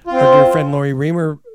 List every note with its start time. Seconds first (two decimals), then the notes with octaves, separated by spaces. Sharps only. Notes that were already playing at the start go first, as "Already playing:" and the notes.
0.07 F4
0.12 C4
0.16 C5